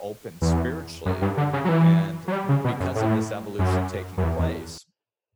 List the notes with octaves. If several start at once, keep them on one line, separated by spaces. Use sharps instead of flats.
E2
F#2
G2
D3
C#3
F#3
E3
F#3
G3
C#3
B2
F#2
A2
F#2
F#2
E2
E2